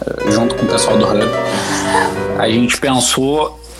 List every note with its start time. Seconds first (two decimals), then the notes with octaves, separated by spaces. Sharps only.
0.20 B4
0.27 B2 C#5
0.42 G3
0.58 C#4 C#5
0.69 A#4
0.74 A#3 B4
0.89 B2 C#5
1.05 G3
1.21 C#4 D5
1.33 A#3 E5
1.46 D5
1.53 G2
1.68 D3
1.84 G2 E5
1.94 A#4
2.00 F#3
2.06 A#4
2.16 G2 B4
2.32 D3